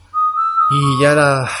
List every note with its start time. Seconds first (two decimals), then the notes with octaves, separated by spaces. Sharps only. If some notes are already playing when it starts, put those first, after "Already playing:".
0.14 D#6
0.36 E6
0.59 D#6
0.82 C#6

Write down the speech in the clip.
Y ya la,